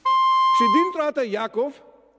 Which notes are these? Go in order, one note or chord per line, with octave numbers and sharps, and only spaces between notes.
C6